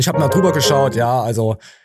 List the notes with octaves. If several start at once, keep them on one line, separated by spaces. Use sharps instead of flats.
G2 A#4 C#5
G#4 C5
G2
A#4 C#5
G#3 G#4 C5
F3